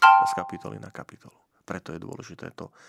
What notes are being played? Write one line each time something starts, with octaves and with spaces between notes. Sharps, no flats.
G5 A5 C6 F6